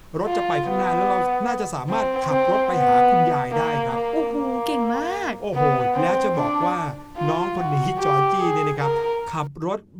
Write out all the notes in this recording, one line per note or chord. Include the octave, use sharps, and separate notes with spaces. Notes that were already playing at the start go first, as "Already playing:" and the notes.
F4
B3
C4
C4
B3
A#3
A#3
A#3
B3
C4
D4
F4
F#4
G4
G#4
A#4